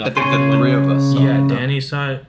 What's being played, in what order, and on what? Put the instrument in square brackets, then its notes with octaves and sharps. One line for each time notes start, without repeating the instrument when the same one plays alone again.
[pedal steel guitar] C#3 G#4 C#5 G#5 C6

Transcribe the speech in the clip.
I on the think the good one. three of us. Saw yeah, it, no? Danny saw it.